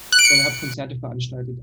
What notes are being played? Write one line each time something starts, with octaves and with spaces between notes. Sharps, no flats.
F#6
D7
C#7